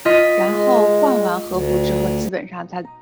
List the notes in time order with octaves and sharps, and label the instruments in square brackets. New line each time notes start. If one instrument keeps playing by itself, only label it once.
[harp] F4 D#5 B6
[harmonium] G#3
D2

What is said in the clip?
然后换完和服之后，基本上他。